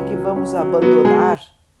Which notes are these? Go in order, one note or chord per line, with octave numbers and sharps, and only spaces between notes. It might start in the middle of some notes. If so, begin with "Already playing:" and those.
Already playing: C#2 F#3 C#4
F#3
C#4
F#3
F#3 B3 F#4
G#3 B3 G#4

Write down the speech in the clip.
que vamos abandonar